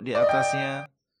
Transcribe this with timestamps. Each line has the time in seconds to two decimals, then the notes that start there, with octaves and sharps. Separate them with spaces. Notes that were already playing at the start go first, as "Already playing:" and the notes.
0.15 D5
0.22 D#5
0.29 G5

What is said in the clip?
di atasnya